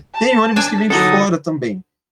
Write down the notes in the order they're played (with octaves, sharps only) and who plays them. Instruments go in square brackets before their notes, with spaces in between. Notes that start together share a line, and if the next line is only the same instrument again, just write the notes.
[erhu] A5
[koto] D4 G#5
[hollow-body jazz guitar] D3 F#4 A#4 [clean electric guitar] F#3 D#4 A4 [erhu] D#6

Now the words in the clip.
tem ônibus que vem de fora também.